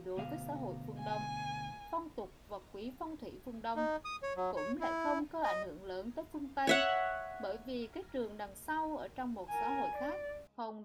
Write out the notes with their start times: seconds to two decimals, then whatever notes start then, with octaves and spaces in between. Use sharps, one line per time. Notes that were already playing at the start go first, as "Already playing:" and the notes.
0.17 D2 B2 F5
0.99 G#5
3.76 D#4
4.05 D#6
4.23 C#5
4.36 F#3
4.57 C#5
4.80 E4
5.44 D#5
6.67 C#5 E5 F#5
9.49 A#4 G#5
9.94 D5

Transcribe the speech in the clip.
đối với xã hội phương Đông. Phong tục vật quý phong thủy phương Đông cũng lại không có ảnh hưởng lớn tới phương Tây. bởi vì cái trường đằng sau ở trong một xã hội khác không